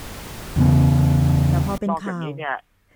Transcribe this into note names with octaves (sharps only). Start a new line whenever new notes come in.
E2 C#3 B3